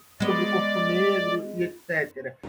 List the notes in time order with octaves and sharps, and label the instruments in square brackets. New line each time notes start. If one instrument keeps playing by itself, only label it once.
[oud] G#3 B3 [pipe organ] D5